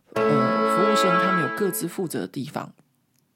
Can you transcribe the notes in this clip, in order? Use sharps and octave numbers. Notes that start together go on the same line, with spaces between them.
A3 C#4 E4 A4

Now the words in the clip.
呃服务生，他们有各自负责的地方。